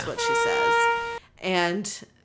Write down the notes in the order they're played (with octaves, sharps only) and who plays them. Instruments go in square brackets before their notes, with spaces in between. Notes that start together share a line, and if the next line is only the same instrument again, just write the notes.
[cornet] A#4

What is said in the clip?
is what she says. And,